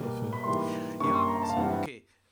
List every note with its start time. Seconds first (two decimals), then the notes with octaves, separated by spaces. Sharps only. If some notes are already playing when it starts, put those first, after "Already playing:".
Already playing: B2 G3 A#3
0.33 B5
0.44 G#2 E3 G3 A#3 C6
1.00 F#2 D3 G3 A#3 C#6
1.15 C6
1.28 A#5
1.43 A5
1.50 F5
1.57 G2 E3 G3 C4 F#5